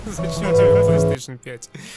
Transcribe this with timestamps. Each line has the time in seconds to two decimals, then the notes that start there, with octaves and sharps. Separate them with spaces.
0.17 E3 C#5
0.36 E3
0.45 B4
0.54 G#2
0.70 G#2
0.88 E3
0.97 C#4